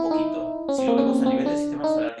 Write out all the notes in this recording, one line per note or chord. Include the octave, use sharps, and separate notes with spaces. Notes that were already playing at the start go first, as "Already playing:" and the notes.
Already playing: E4
D#4
C#4
C4
A#3
C#4
C4
C4
D4
D#4